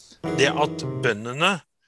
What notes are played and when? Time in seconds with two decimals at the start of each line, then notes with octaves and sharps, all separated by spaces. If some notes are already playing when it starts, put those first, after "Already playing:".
0.24 F#2 D#3 E3 G#4 F#5
0.83 C3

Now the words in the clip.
Det at bøndene,